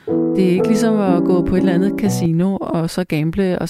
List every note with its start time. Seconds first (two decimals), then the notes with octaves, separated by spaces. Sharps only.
0.07 E3 B3 E4 A4
0.56 E3 B3 E4 A4
1.06 E3 G3 C#4
1.56 E3 G3 C#4
2.05 B2 F#3 B3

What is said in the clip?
Det er ikke ligesom at gå på et eller andet casino og så gamble, og